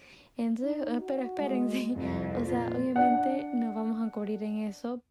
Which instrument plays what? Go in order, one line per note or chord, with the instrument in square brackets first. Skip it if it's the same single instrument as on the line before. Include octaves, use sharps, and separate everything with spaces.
[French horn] D#4
F#4
[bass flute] G#3
[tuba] C2 [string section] F2
[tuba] A#2 [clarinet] F4
[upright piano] D4 F#5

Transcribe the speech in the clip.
Entonces, eh, pero espérense, o sea, obviamente nos vamos a cubrir en eso.